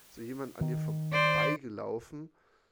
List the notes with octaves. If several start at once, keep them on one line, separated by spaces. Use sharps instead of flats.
D#3
C5 D5